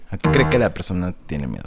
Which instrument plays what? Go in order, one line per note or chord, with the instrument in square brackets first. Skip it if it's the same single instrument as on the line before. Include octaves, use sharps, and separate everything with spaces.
[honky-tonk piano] D#2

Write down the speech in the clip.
Ok, ¿a qué cree que la persona tiene miedo?